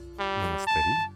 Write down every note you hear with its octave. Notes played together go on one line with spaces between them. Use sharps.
G3
A5